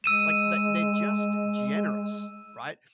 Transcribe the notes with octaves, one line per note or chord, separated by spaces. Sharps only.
G#3 E6 D#7 E7